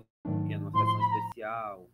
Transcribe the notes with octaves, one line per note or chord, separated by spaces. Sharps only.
G#2 D#3 F#3 A3 D4
A2 F3 A3 C6
C6
B5
A#5